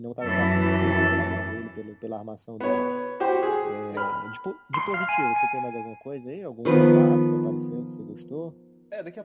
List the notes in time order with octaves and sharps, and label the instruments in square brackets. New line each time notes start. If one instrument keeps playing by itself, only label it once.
[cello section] F#2 E3 [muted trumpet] A4
[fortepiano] B3 C#5
F#4 G4 C5
G#4
B5 F6
[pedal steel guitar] C6
F5
G#5
G#5
[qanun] D#3 F3 B3 B4